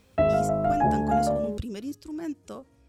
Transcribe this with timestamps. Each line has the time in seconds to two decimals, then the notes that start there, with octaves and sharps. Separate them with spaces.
0.18 G#1 G#2 G#3 E5
0.33 F5
0.49 E5
0.64 F5
0.80 D2 D3 A3 D4 G#5
1.08 G#5
1.11 F5
1.27 D5
1.43 G#3